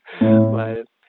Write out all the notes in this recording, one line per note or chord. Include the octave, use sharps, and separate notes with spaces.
A2